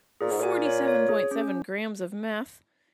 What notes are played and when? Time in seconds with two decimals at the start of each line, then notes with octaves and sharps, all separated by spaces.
0.21 A#2 G#4
0.31 G#2
0.40 A#2 G#5
0.65 C#5
0.88 C#5
1.09 G#4
1.31 C#4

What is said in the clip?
47.7 grams of meth,